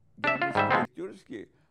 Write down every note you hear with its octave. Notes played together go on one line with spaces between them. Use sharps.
D4 E5
F4
G#2 G3 E5
F3 G#3 B3 C4